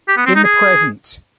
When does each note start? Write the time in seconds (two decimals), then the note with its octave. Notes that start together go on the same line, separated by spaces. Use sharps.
0.08 G4
0.17 B3
0.26 C4
0.35 D#4
0.44 G#4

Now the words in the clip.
in the present,